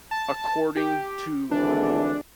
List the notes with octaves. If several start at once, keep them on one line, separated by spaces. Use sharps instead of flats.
A5
G4
G#1 D3 E3 D4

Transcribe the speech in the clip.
according to the rule.